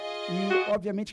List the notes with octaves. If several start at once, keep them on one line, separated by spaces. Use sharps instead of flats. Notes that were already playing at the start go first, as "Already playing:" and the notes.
Already playing: F4 G#4 D#5
F#4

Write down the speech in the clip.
E, obviamente,